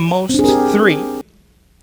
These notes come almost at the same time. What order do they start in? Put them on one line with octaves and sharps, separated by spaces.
C4 D4 G#4 A#4 G4